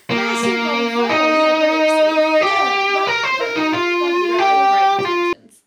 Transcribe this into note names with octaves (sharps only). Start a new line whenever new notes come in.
A#3
A#3
D#4
G4
A#4
C5
A#4
D#4
F4
G4
G4
F4